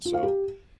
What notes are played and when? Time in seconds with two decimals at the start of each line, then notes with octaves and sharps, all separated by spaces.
0.05 F4
0.14 F5
0.23 G4